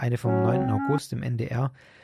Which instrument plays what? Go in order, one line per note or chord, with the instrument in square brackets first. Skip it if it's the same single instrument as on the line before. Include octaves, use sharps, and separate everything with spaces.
[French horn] F#3 [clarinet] C#4
[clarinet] C4
C#4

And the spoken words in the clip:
Eine vom 9. August im NDR.